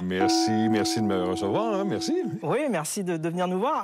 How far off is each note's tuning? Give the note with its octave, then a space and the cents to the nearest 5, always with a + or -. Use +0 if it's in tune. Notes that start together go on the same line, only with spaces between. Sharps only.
E4 +0 F#5 +0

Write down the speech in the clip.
Merci, merci de me recevoir, hein, merci. Oui, merci de, de, venir nous voir.